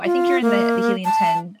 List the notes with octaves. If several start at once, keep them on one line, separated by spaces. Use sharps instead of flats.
F4
A#3
A5